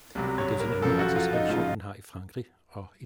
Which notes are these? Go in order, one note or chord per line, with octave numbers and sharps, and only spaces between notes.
C2 C3 F#3
C#5
A#4
F#1 F#2 F3 A4
F#4
F4
D#4
C#3 F3 F4